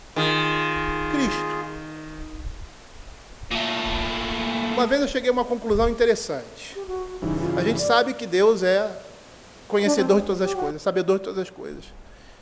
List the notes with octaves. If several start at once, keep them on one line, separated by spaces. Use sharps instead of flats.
D#3 F4 G#4
A#2 A3
G4
F#4
G2 C#3 E3 D#4
F4
D5
D4
C4
G#3
G4
F#4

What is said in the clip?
Cristo. Uma vez eu cheguei a uma conclusão interessante. A gente sabe que Deus é conhecedor de todas as coisas, sabedor de todas as coisas.